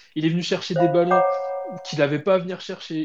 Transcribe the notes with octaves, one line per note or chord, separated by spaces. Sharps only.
C5 E5 F5 B5
C#5 D#5 F#5 A#5 B5 D6